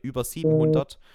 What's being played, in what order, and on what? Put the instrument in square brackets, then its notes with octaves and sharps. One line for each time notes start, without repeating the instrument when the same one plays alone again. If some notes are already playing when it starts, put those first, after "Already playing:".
[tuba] D#3